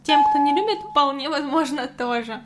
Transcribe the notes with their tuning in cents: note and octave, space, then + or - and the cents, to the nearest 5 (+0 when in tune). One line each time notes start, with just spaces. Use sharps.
G#5 +45